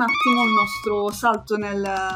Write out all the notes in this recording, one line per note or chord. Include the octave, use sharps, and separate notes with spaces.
C#6
D6
D#6
C#6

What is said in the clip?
attimo il nostro salto nel,